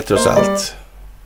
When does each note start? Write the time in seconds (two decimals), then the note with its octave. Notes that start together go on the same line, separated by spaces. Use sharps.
0.16 A#3 C5
0.36 G3 D5